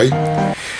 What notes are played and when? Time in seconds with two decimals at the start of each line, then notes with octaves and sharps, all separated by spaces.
0.12 D#3 F5
0.38 G3 G5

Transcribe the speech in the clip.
ahí.